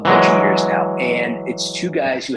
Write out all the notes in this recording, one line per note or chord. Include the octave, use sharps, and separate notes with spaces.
E3 F#3 G#3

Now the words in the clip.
bunch of years now, and it's two guys who